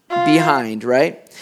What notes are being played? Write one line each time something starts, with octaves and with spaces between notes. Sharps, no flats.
F4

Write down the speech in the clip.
behind, right?